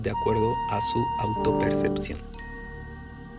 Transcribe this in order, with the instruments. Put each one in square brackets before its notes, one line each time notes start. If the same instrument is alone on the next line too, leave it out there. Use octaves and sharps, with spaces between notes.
[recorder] A#5
[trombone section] D2 D3 G3